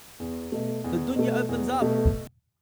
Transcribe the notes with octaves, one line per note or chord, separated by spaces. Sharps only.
E2
B2 A3
E2
B2 A3
E2
B2 A3